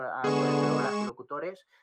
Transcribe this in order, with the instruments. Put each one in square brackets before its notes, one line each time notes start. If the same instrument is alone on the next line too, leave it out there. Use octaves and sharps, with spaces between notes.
[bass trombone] D3 [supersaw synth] G#3 C#6 E7 [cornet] B3 [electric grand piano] G#4